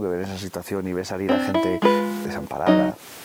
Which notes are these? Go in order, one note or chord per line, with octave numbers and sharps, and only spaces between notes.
C4 D4
E4
G#3 F4 B4
F#3 D#4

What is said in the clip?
Que ve esa situación y ve salir a gente desamparada,